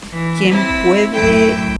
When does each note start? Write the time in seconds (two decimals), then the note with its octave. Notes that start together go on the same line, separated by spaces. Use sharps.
0.13 E3
0.49 C4 E4
1.13 F#2 A2 E4 G5 G6